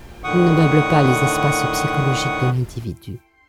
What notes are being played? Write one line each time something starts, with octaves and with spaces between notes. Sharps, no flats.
A2 D3 D#3 F#5 C#6 D#6